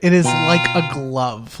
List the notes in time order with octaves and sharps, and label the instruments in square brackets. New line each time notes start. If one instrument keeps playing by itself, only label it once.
[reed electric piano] B2 G5 A#5 [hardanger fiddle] F4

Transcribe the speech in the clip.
It is like a glove.